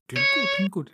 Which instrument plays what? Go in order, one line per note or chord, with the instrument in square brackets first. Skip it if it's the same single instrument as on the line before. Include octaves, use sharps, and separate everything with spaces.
[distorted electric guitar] C#5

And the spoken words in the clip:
Klingt gut, klingt gut.